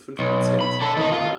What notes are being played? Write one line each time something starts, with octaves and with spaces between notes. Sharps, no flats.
B1
B5
D3 A4
D#3 D#4
F4